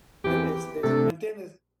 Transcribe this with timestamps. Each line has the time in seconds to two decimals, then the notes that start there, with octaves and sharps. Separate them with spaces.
0.24 E2 E3 C4 G4
0.83 C3 A3 D4 A4